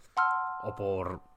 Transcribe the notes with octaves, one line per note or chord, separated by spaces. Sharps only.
F#5 A5 C6 E6 F6